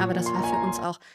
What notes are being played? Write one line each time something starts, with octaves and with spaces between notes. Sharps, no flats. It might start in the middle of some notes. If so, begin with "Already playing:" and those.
Already playing: F3 C#5
A#2
C6
A#5
A#1 G#5
A#5
C6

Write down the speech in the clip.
Aber das war für uns auch,